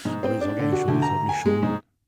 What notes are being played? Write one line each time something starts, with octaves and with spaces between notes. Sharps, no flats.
G#2
C4
D4
D3
F#4
D2
A#5
G#5
G#3
G#2